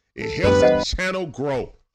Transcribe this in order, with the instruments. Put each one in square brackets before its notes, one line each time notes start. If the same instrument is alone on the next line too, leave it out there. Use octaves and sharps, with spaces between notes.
[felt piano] A4
[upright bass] D1 F#2 [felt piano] D3 G3 B3 [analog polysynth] B4
[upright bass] E3 [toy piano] C5 D#5 F#5